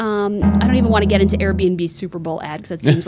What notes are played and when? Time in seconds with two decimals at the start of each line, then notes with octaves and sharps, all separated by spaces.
0.42 E2 G3 G#3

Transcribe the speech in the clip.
Um, I don't even want to get into Airbnb Super Bowl ad because that seems